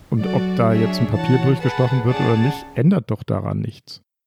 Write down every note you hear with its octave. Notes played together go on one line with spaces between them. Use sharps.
F#3 F#4 A4 D5
D4 G#4 C#5 E5
E3 F#4 C#5 F#5 A5
G#4 B4 F#5 A5
C#4 G#4 D5 F#5 A5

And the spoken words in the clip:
Und ob da jetzt ein Papier durchgestochen wird oder nicht, ändert doch daran nichts.